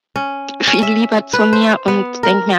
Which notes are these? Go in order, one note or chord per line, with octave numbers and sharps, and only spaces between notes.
C#4
C#4
E5
B4
C5
B3
A#4